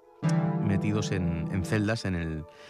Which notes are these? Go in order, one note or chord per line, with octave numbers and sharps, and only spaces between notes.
D3 E3 F3 G3